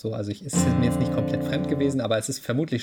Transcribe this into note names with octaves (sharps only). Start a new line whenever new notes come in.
F2 D3 C4